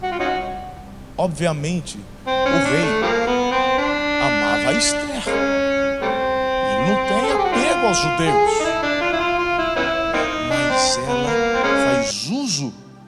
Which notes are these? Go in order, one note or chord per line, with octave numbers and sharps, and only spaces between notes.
F#4
F4
C#4 D#4 F#4
C4
C#4
D4
A3
F3 G3 A#3
B3
C4
D4
G#3 A#3 C#4
G3 A3 C4
A4
G#4
G4
F#4
C4 D4 F4
G#4
A4
D#4
E4
D4
F4
E4
F4
F4
E4
B3 C#4 E4
A#3 C4 D#4
D4
C4
B3
A#3
C4
G#3 A#3 C#4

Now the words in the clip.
Obviamente, o rei amava a Esther. Ele não tem apego aos judeus. Mas ela faz uso